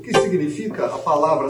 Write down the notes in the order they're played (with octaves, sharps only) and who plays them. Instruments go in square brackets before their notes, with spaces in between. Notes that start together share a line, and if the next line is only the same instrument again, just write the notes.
[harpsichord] G4 A4 C5 G5